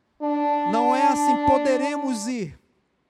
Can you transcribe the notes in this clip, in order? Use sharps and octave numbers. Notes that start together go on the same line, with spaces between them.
D4 A5